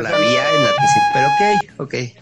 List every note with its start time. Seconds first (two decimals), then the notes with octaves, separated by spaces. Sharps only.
0.11 D5
0.46 D5
0.81 G#5
1.16 G#5